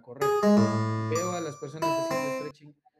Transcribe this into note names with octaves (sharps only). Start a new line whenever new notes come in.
G#4
G#3
A2
D6
E4
C4